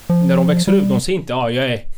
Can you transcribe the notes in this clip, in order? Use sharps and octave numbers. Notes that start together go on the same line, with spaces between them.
F3
G3